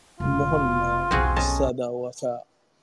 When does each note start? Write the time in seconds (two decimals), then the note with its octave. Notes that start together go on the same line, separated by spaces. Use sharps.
0.20 F1 G#3 F4
1.11 B1 E2 C4 F#4 G#4
1.36 C#4 D#5 A5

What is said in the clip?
مهم أستاذة وفاء.